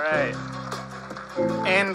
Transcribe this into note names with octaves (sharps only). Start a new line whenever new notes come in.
C2 C3 E3 G3 C4 C5
A2 E3 A3 C4 C5
A4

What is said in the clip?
right. In